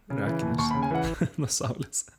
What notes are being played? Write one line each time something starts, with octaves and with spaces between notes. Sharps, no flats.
C#3
E3
D#2
D#2 C#6
B5
C#3
G#5
E3 F#5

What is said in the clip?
rakinius nuo saulės.